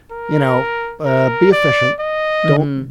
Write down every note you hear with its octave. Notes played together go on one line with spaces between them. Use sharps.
A#4
A#4
D5
D#5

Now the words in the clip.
You know, uh, be efficient. Don't Mm-hmm.